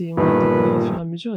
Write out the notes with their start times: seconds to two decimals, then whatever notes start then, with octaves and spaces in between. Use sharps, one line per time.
0.17 G1 A#2 D#3 B4